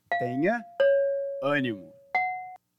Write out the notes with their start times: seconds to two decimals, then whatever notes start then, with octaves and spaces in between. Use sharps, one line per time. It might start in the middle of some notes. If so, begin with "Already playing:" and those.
0.12 F5
0.80 C#5
2.15 F#5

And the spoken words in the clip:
tenha ânimo.